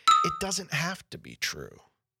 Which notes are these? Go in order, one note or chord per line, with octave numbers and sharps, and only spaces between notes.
D#6 E6